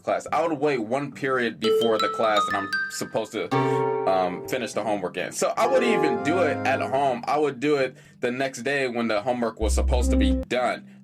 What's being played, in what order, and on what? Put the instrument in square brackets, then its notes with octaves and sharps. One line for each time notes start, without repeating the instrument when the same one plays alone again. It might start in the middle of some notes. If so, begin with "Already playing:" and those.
[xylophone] A4
G7
E6
D#6
D#6
A6
G6
[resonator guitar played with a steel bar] C3 C#4 G4 A4 A#4
[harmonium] F2 F4 G4 G#5
G#2 C4 F5
[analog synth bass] C2
[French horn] C4